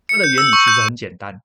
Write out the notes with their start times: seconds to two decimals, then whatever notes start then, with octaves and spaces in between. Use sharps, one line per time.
0.09 C#7
0.24 G6
0.38 E6
0.53 C#6
0.68 G6